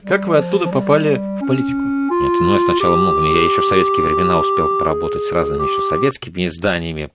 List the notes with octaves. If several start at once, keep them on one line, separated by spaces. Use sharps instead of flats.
G3
F3
F3
G3
C#4
F4
G4
G#4
G4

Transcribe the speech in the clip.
Как вы оттуда попали в политику? Нет, ну я сначала много. Я еще в советские времена успел поработать с разными еще советскими изданиями.